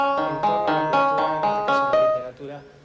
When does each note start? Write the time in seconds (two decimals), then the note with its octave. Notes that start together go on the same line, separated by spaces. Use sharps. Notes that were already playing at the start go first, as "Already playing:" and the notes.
Already playing: C#4
0.18 D#3
0.43 G#3
0.68 D#3
0.93 C#4
1.18 D#3
1.43 G#3
1.68 C#4
1.93 D#5